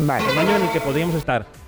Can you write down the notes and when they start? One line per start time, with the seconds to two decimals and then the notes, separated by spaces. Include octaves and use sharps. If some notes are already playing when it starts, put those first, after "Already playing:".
0.19 G#3
0.28 B4
0.37 D#4
0.46 A3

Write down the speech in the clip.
Vale. En un año en el que podríamos estar